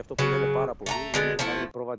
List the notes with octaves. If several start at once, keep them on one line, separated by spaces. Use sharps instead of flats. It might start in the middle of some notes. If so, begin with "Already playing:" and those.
C#3 F#3 B4
A3 F#5 A#5
D3 G#3 B3
F3 A3 B3 E4